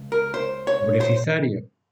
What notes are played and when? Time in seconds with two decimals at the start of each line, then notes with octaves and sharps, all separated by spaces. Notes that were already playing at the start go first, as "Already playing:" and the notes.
Already playing: C#2
0.12 A#4
0.34 C5
0.67 C#5
1.01 C5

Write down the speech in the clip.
Los beneficiarios